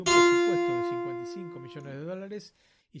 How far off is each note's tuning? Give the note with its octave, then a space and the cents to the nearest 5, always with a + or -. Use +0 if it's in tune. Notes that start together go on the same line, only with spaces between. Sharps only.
F4 -10